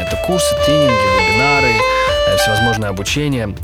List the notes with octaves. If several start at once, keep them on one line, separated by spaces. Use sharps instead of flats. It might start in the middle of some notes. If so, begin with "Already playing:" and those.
Already playing: E5
D5
D5
C5
A4
C5
D5
G5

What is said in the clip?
Это курсы, тренинги, вебинары, э, всевозможное обучение.